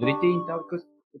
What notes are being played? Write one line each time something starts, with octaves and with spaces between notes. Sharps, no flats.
D4 G4 C#6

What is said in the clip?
direitinho e tal. Coisa. O